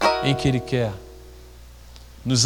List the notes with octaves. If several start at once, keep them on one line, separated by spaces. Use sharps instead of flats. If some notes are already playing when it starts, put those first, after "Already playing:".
D4 E4 F#4 A#4 D#5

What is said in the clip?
em que Ele quer, nos